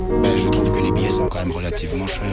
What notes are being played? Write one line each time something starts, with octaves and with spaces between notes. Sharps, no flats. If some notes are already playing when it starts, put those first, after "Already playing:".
Already playing: F#3
G#2 A#3
F#3
G#2
D#3
G#2
F#3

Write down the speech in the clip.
Ben, je trouve que les billets sont quand même relativement chers.